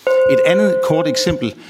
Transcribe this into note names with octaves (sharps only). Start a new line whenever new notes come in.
C5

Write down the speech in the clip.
Et andet kort eksempel